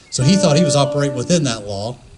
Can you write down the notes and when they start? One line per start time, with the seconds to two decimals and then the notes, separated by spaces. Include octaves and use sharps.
0.21 D4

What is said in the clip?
So he thought he was operating within that law,